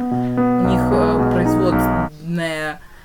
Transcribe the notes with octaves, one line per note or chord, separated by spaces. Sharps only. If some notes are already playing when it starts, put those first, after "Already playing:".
Already playing: B3
B2
B3
B1
G#3
B2
D#4
B1